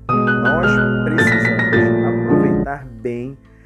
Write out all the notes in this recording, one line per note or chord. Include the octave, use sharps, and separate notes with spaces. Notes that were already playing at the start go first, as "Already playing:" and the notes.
B2 G#3 D#6
F#6
F#6
B2 G#3 F6
F#6
A#2 F3 A3 A6
B6
A#6
B6
A#6
A#2 F3 A3 A6
F#2 D3 F3 G#3